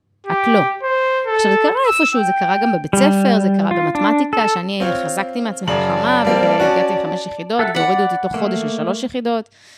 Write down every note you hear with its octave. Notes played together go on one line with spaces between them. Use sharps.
G4
C5
A4
E6
G5
G3
F4
D4
A4
C4 F4 C#5
F#2 C#3 D5 A5 F#7
G3 A#3 C4
C#4 F#4
A4 E5 F#5
D5 F#5 B5
A3 A#3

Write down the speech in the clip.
את לא. עכשיו, זה קרה איפשהו, זה קרה גם בבית ספר, זה קרה במתמטיקה, שאני חזקתי מעצמי חכמה, והגעתי לחמש יחידות, והורידו אותי תוך חודש לשלוש יחידות,